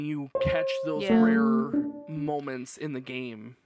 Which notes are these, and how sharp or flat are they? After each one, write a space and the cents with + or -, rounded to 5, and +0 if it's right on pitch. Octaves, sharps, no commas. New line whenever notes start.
C5 +40
A3 +45
D4 -15